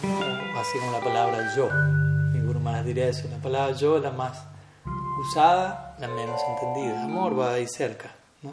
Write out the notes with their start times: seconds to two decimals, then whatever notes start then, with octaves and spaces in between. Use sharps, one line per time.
0.04 G3
0.21 F5
0.40 B4
1.02 G4
1.39 G6
1.68 G2 D3 F#6
4.85 C#2 F3 G3 C6
5.36 F5
6.04 A4 C#5 C6
6.26 C5 D5 F5 F#5 A5 B5
6.81 A3 F4 F#5 G#5
7.09 A3 D#4